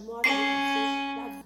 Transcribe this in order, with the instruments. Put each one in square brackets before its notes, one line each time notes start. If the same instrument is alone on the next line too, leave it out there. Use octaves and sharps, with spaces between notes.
[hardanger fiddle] C#4 [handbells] C7